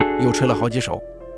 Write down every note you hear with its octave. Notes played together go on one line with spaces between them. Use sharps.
D4 F#4 G#4 A4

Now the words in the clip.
又吹了好几首。